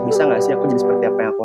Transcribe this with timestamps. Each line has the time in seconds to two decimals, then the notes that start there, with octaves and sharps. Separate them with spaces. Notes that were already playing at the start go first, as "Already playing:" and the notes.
Already playing: B2 G3 B3
0.09 A4
0.15 G4
0.37 G4